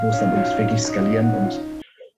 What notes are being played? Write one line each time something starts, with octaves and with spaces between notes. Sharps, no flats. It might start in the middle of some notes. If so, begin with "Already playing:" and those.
Already playing: F5
C#4
D#4
F#4
C#4 F4
D#4
C#4
D#4 D#5
C#4 F4
C#4
D#4 F#5
C#4
C#4 F4
D#4